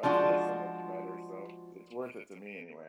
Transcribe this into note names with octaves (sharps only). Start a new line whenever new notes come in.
F3 G#3 D4 F4 F#4